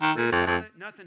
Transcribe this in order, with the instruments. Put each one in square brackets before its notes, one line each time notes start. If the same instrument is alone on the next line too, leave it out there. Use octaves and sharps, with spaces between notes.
[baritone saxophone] D#3
A#2
F2
F2